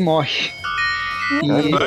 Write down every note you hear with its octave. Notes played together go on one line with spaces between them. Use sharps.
C#7 G7
C#7
D6 D#6 F6 F#6
D6 A#6 D#7
A#6
F#6 B6 C7 D#7 E7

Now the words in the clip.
morre. E,